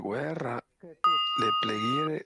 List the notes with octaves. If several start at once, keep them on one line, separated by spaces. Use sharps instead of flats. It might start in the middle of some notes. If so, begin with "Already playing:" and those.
D#6